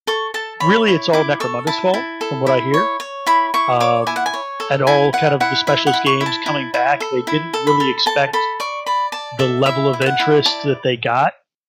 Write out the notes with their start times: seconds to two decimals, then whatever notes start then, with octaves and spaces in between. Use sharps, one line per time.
0.07 A4 C#6
0.34 A4 A5
0.60 C#5 B5
0.88 E4
1.13 E4 D6
1.40 A4 C#6
1.67 E4 A5
1.94 E4
2.21 A4
2.47 E4
2.74 C#5
3.00 C#5
3.27 E4 B5
3.54 E4 C#6
3.80 C#5 D6
4.07 E4 G#5
4.16 F#5
4.26 G#5
4.34 C#5
4.60 A4
4.87 E4 G#5
5.13 E4 F#5
5.40 E4 F#5
5.67 E4 E5
5.87 F#5
5.93 E4
6.06 C#6
6.21 E4
6.26 A5
6.46 E4
6.74 E4
7.00 A4
7.27 E4
7.54 A4
7.67 B5
7.80 A4
8.06 A4 A5
8.33 A4 B5
8.60 D5 C#6
8.86 D5 B5
9.12 D5 A5
9.39 A4 E5
9.66 E4 E5
9.93 E4
10.02 E5
10.06 F#5
10.20 E4
10.45 D5 A5